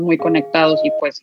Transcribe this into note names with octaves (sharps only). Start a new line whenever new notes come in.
G#4 F5
E4
D#5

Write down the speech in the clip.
muy conectados y pues